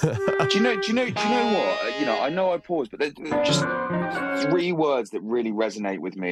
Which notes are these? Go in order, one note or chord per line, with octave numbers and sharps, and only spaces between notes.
G4
D#5 G#5
B3 D4
D3 F3 F#3 C#4
B3 C5 D6 F#6
F3 D#4
G4
C#4 C5 C#5 F#5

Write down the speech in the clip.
do you know? Do you know? Do you know what? You know, I know I paused, but just three words that really resonate with me.